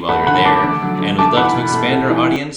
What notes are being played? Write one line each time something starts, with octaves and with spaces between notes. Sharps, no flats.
A3 F#5 B5
D3 F#5 B5
A3 A5 D6
D3
F#3
D3
A3 A5 D6
E3 F#5 B5
B2
A3
A3
E3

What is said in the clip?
while you're there. And we'd love to expand our audience.